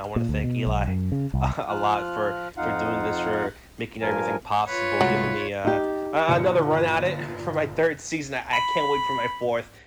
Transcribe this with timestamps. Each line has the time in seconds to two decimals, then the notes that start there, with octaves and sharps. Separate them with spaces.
0.16 A#2
0.29 D2
0.44 B2
0.67 B1
0.88 F#2
1.12 C#3
1.34 C2
1.69 F3 F4 F6 F#6
2.57 F2 D#4 F4 F5 F#5
4.02 G2 F3 A#4 G#5
4.68 F4 B4 C#5
5.01 C2 F#3 G#3 A3
5.65 D#4 G4
6.28 G1 A#2 C#7
8.53 B5